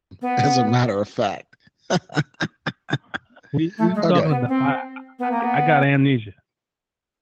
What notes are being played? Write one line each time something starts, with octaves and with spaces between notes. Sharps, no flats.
B3
A3
G#3
B3
C4
B3
A#3
B3